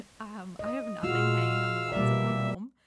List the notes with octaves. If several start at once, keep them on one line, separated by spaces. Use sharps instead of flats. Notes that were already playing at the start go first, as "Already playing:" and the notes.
D#5
A#2 G#3 F4 F#4 F5 E6 F6
B2 G3 A#3 D5 E5